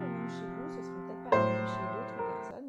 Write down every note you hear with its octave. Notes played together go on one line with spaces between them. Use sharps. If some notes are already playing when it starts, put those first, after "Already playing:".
Already playing: C3 F3
A2 F#3 C5
A#4